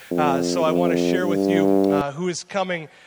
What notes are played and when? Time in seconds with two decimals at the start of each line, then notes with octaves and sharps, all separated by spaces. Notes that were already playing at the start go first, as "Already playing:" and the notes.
0.11 F2
0.66 F2
1.22 G2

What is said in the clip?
Uh, so I want to share with you uh, who is coming